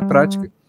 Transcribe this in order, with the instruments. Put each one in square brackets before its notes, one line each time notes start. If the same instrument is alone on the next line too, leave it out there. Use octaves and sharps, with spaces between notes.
[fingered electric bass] G3